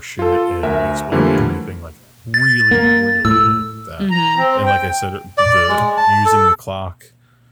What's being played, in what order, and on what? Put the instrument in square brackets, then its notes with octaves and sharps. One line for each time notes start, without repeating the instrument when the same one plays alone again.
[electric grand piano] F4 A4
D2 A#4 E5
D3 E3 F3 G3 A3 A#3
[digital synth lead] A6
[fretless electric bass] A#3
[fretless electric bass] A2 [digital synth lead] E6
[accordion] A#5
C4
G5
[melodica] D5
G#3
A5
A4